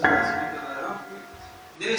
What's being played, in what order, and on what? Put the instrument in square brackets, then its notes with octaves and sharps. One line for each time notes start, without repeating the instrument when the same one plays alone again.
[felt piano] F5 F#5 F6 G#6 B6 C7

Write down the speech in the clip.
agradecimientos de la trabajo, debe